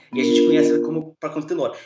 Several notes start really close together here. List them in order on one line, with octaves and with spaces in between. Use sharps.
B3 D4 A#4 F4